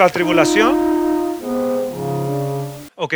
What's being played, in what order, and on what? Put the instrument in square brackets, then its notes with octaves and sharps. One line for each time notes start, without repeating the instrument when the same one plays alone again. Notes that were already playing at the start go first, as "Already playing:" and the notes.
[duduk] D#4 [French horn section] F4
[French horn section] C3 G#3 C5 [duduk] B3
[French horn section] G#2 F3 [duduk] C#3
[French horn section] D4